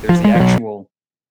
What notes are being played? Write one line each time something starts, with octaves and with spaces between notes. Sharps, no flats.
F3
G#3
F3
B2 F#3